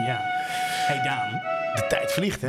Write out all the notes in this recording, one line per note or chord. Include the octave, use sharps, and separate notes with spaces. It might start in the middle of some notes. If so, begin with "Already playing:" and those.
Already playing: F#5
F#5
E5
C#5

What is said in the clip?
Ja. Hey Daan. De tijd vliegt, hè?